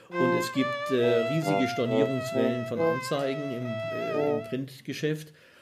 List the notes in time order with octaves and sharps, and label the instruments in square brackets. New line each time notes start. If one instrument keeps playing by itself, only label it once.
[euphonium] F3 [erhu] C5
[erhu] D5
[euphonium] A#2 [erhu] E5
[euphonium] G2 [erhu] F5
[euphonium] A2 [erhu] E5
[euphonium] C3
[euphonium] E3 [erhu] C5
[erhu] E5
E5
[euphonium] D3